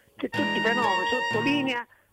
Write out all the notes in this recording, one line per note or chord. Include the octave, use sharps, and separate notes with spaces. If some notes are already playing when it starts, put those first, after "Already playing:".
E3 G#3 D4 A#5
A#4 C#5
A#2 D#3